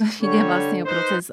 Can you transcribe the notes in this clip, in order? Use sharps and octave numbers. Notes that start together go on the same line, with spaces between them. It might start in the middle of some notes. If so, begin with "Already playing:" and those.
D3 G3 C#5 C#6
D#4 B4 C5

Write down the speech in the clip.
to ide vlastne o proces